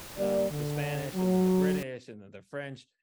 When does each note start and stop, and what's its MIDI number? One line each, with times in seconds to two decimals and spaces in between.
0.17 0.45 50
0.17 0.45 55
0.17 0.45 58
0.17 0.45 74
0.51 1.05 50
1.15 1.78 54